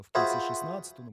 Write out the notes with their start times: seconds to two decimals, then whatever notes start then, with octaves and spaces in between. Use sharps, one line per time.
0.15 F4 F#4 G#4 B4 C5 E5